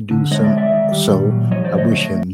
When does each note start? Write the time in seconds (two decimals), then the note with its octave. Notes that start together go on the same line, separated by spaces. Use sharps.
0.11 D3
0.31 G#3 C#5 D#5
0.44 D5 E5
0.51 G#3
0.58 D5 E5
0.71 D#3
0.92 G3
1.11 A#2
1.31 F#3
1.51 F3 C#5 D#5
1.65 C5 D5
1.71 D3
1.78 C#5 D#5
1.91 A3 C#5 D#5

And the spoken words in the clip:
do some so. I wish him